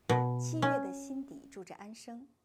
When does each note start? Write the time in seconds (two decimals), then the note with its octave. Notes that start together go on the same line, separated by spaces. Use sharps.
0.10 B2
0.62 C#4